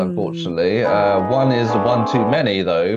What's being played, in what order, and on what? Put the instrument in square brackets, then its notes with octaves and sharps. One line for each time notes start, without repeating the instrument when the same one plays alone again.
[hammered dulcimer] A#3 D#4 G#4 B4
D#5
A3 B3 D4 G#4
C4 D5
B3 C4